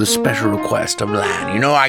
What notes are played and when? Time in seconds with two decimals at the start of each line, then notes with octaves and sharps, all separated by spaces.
0.07 A#3
0.24 C#4
0.40 D#4
0.57 F4
1.08 G#4
1.23 G4
1.40 C#4